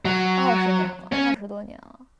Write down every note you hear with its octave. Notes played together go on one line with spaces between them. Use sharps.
F#3
C#4